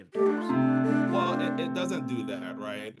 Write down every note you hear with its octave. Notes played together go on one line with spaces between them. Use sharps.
A3 G4
D4
F4
C3
D4
A3 D4
F4
C4
D4